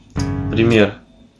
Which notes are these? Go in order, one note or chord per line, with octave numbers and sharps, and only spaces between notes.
G#1 F#2 C#3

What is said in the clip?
пример.